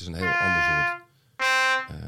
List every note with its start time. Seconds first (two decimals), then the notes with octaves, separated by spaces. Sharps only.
0.22 F4
1.40 C4